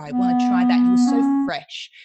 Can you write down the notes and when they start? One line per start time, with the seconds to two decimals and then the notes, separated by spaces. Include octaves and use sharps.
0.08 B3
1.07 C#4